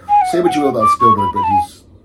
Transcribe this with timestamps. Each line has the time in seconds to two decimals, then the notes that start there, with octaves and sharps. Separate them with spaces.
0.09 G#5
0.21 F#5
0.33 E5
0.45 G#5
0.48 F#5
0.80 D6
1.00 C#6
1.17 B5
1.35 B5
1.43 A5
1.51 G#5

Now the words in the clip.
say what you will about Spielberg, but he's